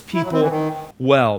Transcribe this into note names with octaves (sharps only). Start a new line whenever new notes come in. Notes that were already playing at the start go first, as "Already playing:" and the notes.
E4
F#3
C4
E3
D#3